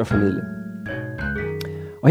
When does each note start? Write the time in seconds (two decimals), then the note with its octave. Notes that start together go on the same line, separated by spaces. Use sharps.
0.11 A2 F#3 G#3 F6 G#6
0.86 G#2 B2 C#5 G#6
1.18 C#2 F#6 G6
1.36 F#2 D#3 G#4 B6